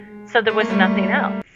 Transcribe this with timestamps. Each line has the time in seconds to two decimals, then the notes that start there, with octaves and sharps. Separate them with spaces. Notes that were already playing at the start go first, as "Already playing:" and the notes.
Already playing: G#3
0.50 A3
0.60 A#3
0.70 G3 A3